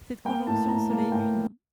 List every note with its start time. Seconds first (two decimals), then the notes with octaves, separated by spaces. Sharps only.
0.25 A#3 G5
0.47 A2 A5
0.68 A2 A#5
0.90 A#3 A5
1.12 A2 G5